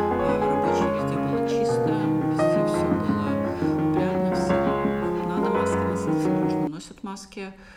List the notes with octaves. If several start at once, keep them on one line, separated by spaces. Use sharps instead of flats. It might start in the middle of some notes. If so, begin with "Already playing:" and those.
Already playing: F2 G#3 G#4
B3 G#4
C#5
G#3 B4
G#4
C#4
G#4
F2 A#4
G#3 C#5
C#3
C#3
A#3
A#3
B2
D#3
D#3
D#3
F3 D#5
G#3
F2
G#2
G#2
C#4
F2
D#3
D#3
F#3
F#3
C#2
C#2 C#5
G#3
G#3
F3
F3
G#3
A#4
F#2 B4
F#2
F#2
D#3
F#3
F#3